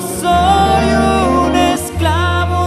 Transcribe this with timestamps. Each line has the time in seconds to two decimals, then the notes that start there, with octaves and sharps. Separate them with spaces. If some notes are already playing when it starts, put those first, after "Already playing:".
Already playing: F#3
0.10 F#3
0.32 F3
0.43 D#3
0.55 F#3
0.65 A3
0.77 A#3
1.22 C4
1.32 C#4
1.44 D#4
1.55 C#4